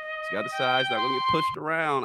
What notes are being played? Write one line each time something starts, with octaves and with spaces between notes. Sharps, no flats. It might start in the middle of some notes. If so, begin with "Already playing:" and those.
Already playing: D#5
G5
C6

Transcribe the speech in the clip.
He's got the size, not gonna get pushed around.